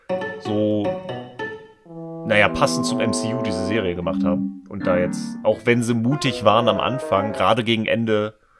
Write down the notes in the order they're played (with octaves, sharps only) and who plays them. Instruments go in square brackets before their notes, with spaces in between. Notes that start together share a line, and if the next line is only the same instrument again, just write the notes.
[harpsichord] F#3
A4
F#4
F#3
B2
A4
[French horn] E3
[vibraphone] B3 G4 C6
[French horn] A2
[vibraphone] G3 C#4
[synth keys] D#3 F3 G3 A#3 C4 D4
E4
[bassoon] F4
B2
B2
E3
G#2
D#4
D#3
C#4
C3